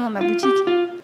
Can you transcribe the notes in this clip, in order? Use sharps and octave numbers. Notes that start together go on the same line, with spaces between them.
F4
G4
F4